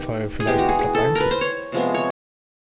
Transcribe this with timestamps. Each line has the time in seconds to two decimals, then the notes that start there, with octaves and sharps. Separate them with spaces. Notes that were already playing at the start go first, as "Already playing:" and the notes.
Already playing: D#3 B3 G4
0.40 G#4
0.47 E3 G#3 B3 G4
0.59 F#4
0.69 G#4
0.79 G#4
0.95 A4
1.15 A#4 B4
1.31 C5
1.41 C#5
1.72 C3 F3 G#3 B3
1.94 C#5